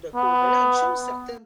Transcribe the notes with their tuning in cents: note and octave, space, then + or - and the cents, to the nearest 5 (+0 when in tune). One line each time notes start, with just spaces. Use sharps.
B3 +15